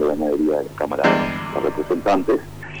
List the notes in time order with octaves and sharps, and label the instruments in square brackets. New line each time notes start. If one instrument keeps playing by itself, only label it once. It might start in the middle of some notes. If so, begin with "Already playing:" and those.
[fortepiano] E2 E3 G3 G#3 D4